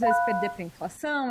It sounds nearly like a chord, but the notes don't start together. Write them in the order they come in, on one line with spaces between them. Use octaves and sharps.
F5 B5 F#6